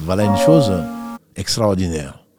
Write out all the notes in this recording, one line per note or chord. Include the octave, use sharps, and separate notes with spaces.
A#3 C#4